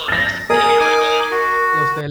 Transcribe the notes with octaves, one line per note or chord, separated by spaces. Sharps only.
A6 A#6
G#4 A#4 D#6
D#4 G#5 D6
F#4